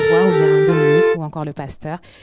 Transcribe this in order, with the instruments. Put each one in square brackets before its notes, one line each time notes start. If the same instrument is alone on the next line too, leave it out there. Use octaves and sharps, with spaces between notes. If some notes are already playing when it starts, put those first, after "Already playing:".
Already playing: [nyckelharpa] A4 [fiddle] A#4
[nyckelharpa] G4
[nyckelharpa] F4 [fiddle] A4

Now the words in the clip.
voir ou bien Dominique ou encore le pasteur